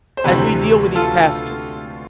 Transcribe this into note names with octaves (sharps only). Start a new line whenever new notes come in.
C5
D2 C3 E3 G4 B4
F4 A4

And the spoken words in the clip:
as we deal with these passages.